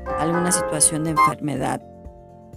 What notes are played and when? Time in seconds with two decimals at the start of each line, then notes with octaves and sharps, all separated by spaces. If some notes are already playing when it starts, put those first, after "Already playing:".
0.06 D3 G4 C5
0.32 D#4 G#4 B4
0.49 E4 C5
1.17 D#4 G4 C6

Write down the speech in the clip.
alguna situación de enfermedad